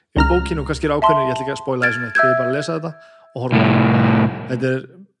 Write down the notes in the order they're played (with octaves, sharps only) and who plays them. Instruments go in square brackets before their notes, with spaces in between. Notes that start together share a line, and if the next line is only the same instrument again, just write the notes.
[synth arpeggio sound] C#2 A#5 F6
[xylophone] E5 A5 C6
F6 G#6 A6 D7
E5 E6 G6 G#6
[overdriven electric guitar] C2 A2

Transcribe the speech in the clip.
yfir bókinu og kannski er ákveðinu, ég ætla ekki að spóila því svona, þið er bara að lesa þetta og horfa á þetta. Þetta er,